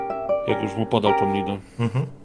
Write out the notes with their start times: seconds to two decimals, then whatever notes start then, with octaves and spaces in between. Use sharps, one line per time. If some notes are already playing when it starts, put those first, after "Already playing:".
Already playing: C#4 G4 A#4
0.10 E5
0.29 D5
0.48 C#4 G4 A#4
1.05 C#4 G4 A#4 A#5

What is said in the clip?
Jak już mu podał tą linę. Mhm.